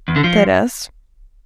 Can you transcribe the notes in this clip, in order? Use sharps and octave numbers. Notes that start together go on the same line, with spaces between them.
E2
D3
F3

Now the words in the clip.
teraz